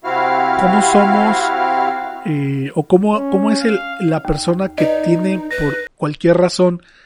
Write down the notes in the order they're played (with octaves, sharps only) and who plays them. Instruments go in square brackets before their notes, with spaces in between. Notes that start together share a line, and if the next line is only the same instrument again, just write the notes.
[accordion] C3 C4 E4 F#4 F5 F6
[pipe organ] C#4
F5
[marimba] D#2
[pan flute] D#4 [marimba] B4 D5 [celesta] D#5
[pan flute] B4 [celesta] A#6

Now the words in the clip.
cómo somos eh, o cómo, cómo es el, la persona que tiene por cualquier razón